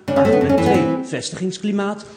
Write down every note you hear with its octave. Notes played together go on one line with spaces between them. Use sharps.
C#3 D4
C#4
A3 C4
B3
F2
C#4
E3 C4
B3
E3 C4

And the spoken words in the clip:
Argument 2, vestigingsklimaat.